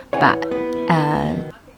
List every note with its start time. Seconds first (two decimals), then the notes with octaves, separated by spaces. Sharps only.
0.13 E3 G3 C#5 F#5 G#5
0.51 B3 G4 B4
0.75 A3 C#4 G#5
0.94 D3 E5
1.26 B2 D#3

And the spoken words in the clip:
把呃